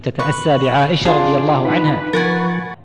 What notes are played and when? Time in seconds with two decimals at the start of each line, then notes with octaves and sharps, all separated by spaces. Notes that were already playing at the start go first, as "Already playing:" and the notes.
0.19 B4 C#6
1.05 D4 F4 G#4
1.65 D#4 B4 B5
2.13 F3 A#4 F#5 G#5 C#6 A6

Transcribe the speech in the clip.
تتأسى بعائشة رضي الله عنها.